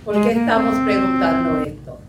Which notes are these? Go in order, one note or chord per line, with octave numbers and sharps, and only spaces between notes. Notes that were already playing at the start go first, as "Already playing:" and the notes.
G#3
A#3
C4